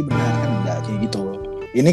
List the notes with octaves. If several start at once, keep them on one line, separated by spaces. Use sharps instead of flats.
A#2 D#3 G3 D4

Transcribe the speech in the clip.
benar kan enggak kayak gitu ini